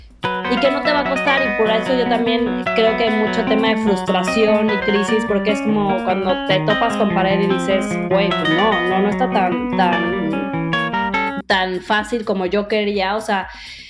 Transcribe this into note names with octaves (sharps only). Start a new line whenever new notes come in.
F#3 B4
B3 C5
F5
B3 E5
F#3 E5
F#3 E5
D#5
B3 D5
D#5
B3
F#3
F#3
B3
B3
F#3
F#3 E5
B3
B3
F#3
C4
A3
F#3
F#3
C4 D#5
A3
F#3 B4
C5
F#3
C#5
A#3 D5
G3
C#4
D#3
A#3
G3
C#4
D#3
C4 D#5
G#3
F3
F3
C4
G#3
F3
F3
F#3 E5
D#5
B3
D5
B3 D#5
F#3
F#3
B3
B3
F#3
A#3 D5
G3
C#4
E3
A#3 C#5
G3 A#4
C#4 A4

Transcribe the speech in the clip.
y que no te va a costar y por eso yo también creo que hay mucho tema de frustración y crisis porque es como cuando te topas con pared y dices, güey, pues no, no, no está tan, tan, tan fácil como yo quería, o sea,